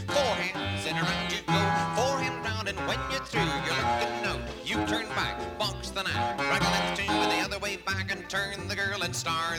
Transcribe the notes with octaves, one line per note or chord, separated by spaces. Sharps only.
F2 F3
G2 G3
E3
F2 F3
E2 E3
C#3
C3
E2 E3
C#3
C3
C3
A#2
G#2
G#2
C3
A#2
A#2
C#3
F2 F3
G#2 G#3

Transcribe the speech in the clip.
Four hands and around you go. Four hand round and when you're through you're looking out. You turn back. Box the gnat. Right on it through and the other way back and turn the girl and star